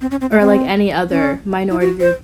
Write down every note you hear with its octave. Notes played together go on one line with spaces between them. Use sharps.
C4
C#4
C4
A3
C4
C#4
E4
F#4
C5